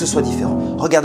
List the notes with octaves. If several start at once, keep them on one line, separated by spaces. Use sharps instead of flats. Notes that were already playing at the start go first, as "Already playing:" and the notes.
Already playing: E1 C#4
E2 B2
F#1